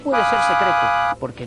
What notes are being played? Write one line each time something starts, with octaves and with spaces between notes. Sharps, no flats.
F5 G#5 B5 D6 D#6 F#6